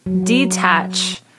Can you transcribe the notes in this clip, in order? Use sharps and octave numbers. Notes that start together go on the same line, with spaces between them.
F#3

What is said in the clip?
detach